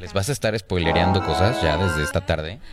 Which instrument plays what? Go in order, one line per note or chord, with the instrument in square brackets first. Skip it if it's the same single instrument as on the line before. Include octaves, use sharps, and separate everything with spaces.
[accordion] E3 G#3 A3 C4 C#4 D#4
A2 G#3 E4 F#5 E6
D3 A3 D4 B5 F#6
C5 F6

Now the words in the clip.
les vas a estar spoilereando cosas ya desde esta tarde.